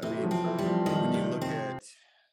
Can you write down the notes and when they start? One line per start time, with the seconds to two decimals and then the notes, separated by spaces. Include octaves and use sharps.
0.02 C3 E3
0.17 F#3
0.23 F3
0.31 C4
0.45 E3
0.59 G3
0.66 F3
0.86 D#3 F3
1.14 C3
1.41 C4